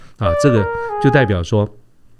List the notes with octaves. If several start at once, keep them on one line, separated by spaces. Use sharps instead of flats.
D5
A#4
G#4